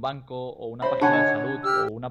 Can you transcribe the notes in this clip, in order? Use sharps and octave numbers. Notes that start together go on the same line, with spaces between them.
C5 C#5 E5 B5
D3 C#5 F#5 G#5 A5 B5 C#6
D#4 A#4 D#5
G4 E6 F6